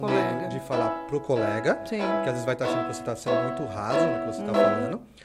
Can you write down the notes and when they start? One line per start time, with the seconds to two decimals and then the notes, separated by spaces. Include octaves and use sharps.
0.08 C#4 E4 B4 E5
0.72 C#4 E4 B4 E5
1.36 C#4 E4 B4 E5
1.99 C#4 E4 B4 E5
2.63 B3 E4 C#5 E5
3.26 B3 E4 C#5 E5
3.90 B3 E4 C#5 E5
4.54 B3 E4 C#5 E5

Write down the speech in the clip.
colega. medo de falar pro colega, Sim. que às vezes vai estar achando que você está sendo muito raso no que você está Uhum. falando,